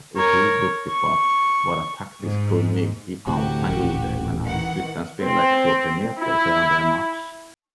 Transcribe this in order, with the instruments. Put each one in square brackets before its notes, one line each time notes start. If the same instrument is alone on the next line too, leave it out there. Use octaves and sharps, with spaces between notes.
[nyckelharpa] A#4 C#5
C#6
[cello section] G#2
[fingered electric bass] D2 A2 C3 [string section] F#4 G4
[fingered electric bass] D#1 A1
[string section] D#3 E3 F#5
[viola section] C4
E4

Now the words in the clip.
Otroligt duktig på att vara taktiskt kunnig i allt han gjorde. Jag menar, flytta en spelare två, tre meter, förändra en match